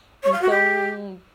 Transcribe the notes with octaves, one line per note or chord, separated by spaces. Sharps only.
C#5
F5
F#4
G4